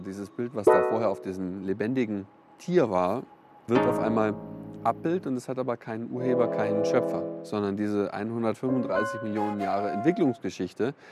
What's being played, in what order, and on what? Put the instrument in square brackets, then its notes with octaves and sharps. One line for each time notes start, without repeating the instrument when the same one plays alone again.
[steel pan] F#4 A4 B4 D#5
[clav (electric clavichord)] A1 G#2 G#3 C#4 D#4 A5
[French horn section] E3 G#3 C4 E4 B4 D5
[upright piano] C#4 C5
C#5 C6 F#6
[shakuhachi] G#5
F5